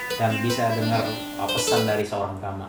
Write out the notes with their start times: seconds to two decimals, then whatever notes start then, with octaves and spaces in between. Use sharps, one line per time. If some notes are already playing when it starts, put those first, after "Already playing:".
Already playing: B3
0.11 B4
0.30 C4
0.50 B4
0.69 E4
0.80 D4
0.91 C4
1.02 D4
1.49 C5
1.58 B4
1.67 A4
1.76 B4